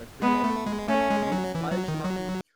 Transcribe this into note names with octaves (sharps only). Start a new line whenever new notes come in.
G#3 B3
A3
G#3
A3 C#4
G#3
F#3
E3
F#3
D#3
F#3